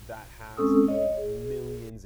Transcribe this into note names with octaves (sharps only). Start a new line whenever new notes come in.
G#3 C4 C#4 A4 D#6 E6
C#5 D#5
G#4